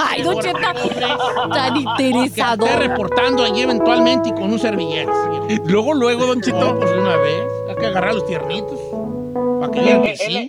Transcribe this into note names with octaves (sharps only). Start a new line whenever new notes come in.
F#2 C#3 E3 B4
D5
B4
A4
A2 E3
A4
E2 B2 B4
B4
G#4
F#4
E4
E4
G#2 E3 E4
A4
G#4
B4
A4
G#4
G#2 E3
A2 E3 C#5
B4
C#5
B4
C#5
E2 C#3 E3 C#5
B4
A4
A4
G#4
A3
F#2 D3 B3
B3
A3
B3
A3